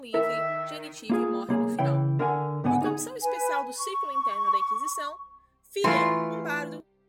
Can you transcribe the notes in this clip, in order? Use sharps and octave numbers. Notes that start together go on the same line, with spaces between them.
D#3 E4 A4 A#4 E5
A#3 F4 G#4
B1 A#3 G#4
C#3 E3 G5
D3 A#4 F#5 G#5
G#2 D3 B3 F#5 G#5
D#4 G#4
B4 G#5
C#6
E3 A3 F4 C6